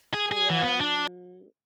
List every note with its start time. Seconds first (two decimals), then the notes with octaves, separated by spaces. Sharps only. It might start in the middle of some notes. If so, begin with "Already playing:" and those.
0.14 G#4
0.32 G#4
0.49 E3
0.62 B3
0.81 D4